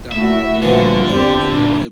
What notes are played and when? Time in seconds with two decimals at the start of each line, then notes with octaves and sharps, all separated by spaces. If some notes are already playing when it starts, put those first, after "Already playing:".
0.12 A3 E4 F#4 E5
0.62 A#2 D3 E3 F3 G3 F4 F#4
1.09 E2 C4 F4 G4 D5
1.51 D2 G2 A#2 D4